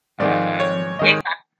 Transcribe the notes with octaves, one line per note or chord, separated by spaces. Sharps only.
G#2 D#3 G#3 D5
C#5
D#3 G#3 D#5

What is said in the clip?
Um, exactly.